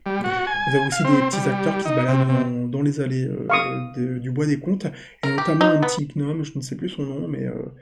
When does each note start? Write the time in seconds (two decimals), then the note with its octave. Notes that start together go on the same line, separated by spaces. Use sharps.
0.06 G3
0.24 F#4
0.47 G#5
0.92 F5
1.05 C4
1.33 G3
1.85 D#4
2.08 C3
2.29 C3
3.50 F5 C#6 D#6
5.23 A#4
5.38 G4
5.61 D#4
5.82 B3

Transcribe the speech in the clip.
Vous avez aussi des petits acteurs qui se baladent dans, dans les allées euh, de- du bois des contes, et notamment un petit gnome, je ne sais plus son nom, mais euh,